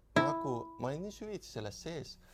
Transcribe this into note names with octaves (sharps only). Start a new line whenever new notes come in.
E4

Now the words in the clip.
nagu, ma olin nii süvitsi selles sees,